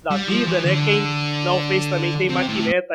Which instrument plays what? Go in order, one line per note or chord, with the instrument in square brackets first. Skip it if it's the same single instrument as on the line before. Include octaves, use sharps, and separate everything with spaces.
[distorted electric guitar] G3
F3
E3
D3
C3
A2